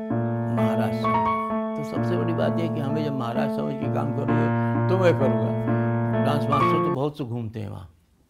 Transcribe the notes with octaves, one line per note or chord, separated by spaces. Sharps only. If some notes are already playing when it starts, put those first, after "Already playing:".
Already playing: A3
A#2
A3
A3 C#6
A#5
C#6
A3
A#2
A3
A3
A3
A#2
A#2
A#2
A3
A#2
A3
D6
F3 C#6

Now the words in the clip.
महाराज समझा। तो सबसे बड़ी बात यह कि हमें जब महाराज समझ के काम करोगे तो मैं करूँगा। डांस मास्टर तो बहुत से घूमते हैं वहाँ